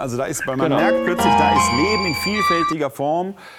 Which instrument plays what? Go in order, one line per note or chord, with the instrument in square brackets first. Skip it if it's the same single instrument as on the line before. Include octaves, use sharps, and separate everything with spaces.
[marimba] A#3 E4 C5 [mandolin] C#5
[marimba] F2 F#3 G#3 [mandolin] G4 A#4 F5 [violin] G#5 B5
[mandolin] C6 C#6 [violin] D7
[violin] D6 B6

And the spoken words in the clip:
Also da ist, man genau. merkt plötzlich, da ist Leben in vielfältiger Form.